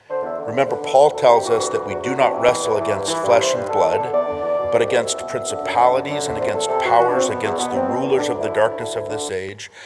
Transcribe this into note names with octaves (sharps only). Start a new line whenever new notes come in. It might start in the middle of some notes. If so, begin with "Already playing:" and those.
D3 C5
E2 E5
D3 D5
E2 C5
D3 B4
E2 A4
D2 B4
D2 A4
C3 G4
E3 F#4
D2
D2
E2 F#4
E2 F#4
C3 D4
E3 E4
E2
E2
E3
G2
E3
G2
E3 C5
G2 B4
D3 A4
E2
A4
D3
E2 D5
D3
E2
B2
C2
B2
C2 E5
B2
C2
D3
F#2
D3
F#2
D3
F#2
E2 C5
E2 A4
C3 A4
E3 F#4
E2 F#4
D4
E2 C4
B2 B3
E2
B2 B3
E2 C4
B2
E2
D3 D4
D2
E4
D3
D2
D3
D2
D3